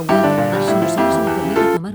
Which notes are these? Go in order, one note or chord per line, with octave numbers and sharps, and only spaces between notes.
G2 E4 G4
D3 D4
A#2
G3
A2 E4
F3 E4
F2 E4 G4
E3
E2
C#3
F4 A4